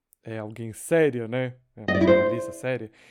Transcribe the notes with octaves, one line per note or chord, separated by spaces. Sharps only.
D#5
D5
E4
C5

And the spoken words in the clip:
é alguém séria, né? É uma jornalista séria.